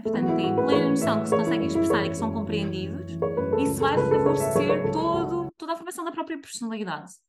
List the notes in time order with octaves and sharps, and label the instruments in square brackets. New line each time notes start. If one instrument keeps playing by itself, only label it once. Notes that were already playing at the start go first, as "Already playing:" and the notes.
[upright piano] A3
E3 B3
F#4
E4
A2 F#4
B4
E3 C#5
A2 E5
E3 C#5
E4
F#2 C#4
E4
E3 C#5
F#2
E3
F#2
E3
C#5
F#2 B4
A4
C#2
A4
C#2 B4
A4
C#3 C#5
E5
F#3 C#5
C#5
C#2 A4
C#2 F#4